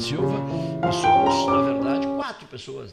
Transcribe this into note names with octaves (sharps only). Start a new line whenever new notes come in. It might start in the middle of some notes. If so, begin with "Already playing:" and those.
Already playing: A#2
C#3
E3
F3 F5
G5
C#4
A#5
C#4 D6
C#4